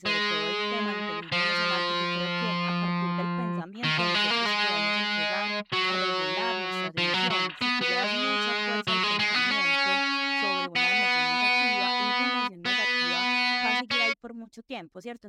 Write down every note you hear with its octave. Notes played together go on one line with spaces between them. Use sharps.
G#3
F3
D#3
F3
G#3
A#3
G#3
F#3
F3
F#3
F#3
B3
B3
G#3
F#3
G#3
G#3
B3
C#4
B3
B3
C#4